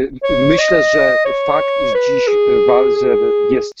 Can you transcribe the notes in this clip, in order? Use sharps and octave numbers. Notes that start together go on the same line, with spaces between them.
C#5
D#5
C#5
B4
G#4
G#4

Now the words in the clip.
Myślę, że fakt, iż dziś Walzer jest